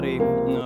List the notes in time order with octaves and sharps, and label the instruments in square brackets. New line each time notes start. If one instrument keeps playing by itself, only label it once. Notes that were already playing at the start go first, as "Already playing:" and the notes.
Already playing: [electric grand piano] C#2 F3
[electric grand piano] C3 [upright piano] A#3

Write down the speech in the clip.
arī